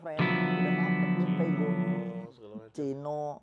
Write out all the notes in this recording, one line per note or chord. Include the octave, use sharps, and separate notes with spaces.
D3 F3 F#3 B3 E4